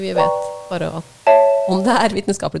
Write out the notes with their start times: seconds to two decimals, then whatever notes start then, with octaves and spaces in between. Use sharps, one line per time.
0.15 B4 D5 G5 A#5 C#6
1.27 C#5 E5 A5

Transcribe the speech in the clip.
vi vet bare at om det er vitenskapelig